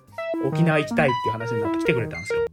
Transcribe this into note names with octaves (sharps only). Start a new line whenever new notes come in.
E5
E4
D#3
D#5
A#3
B5
A#4
E4
A#4
D#3
C7
A#4